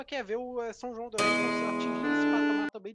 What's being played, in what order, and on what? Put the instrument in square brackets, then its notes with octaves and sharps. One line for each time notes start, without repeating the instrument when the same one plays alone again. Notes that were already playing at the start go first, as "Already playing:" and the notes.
[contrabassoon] E2 [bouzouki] G#3
[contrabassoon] D3 [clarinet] D4